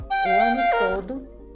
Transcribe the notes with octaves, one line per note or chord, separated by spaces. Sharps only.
G5
F5
G5
F5
A#4